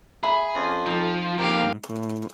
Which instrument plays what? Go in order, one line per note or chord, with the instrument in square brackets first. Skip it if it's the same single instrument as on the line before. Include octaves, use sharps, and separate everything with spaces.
[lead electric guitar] G#4 [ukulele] E5 B5
[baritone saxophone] F2 [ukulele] C#4
[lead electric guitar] F3 [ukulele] D#4 A4
[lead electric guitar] F2 A#3 [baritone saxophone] D#3 [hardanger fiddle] G4 F5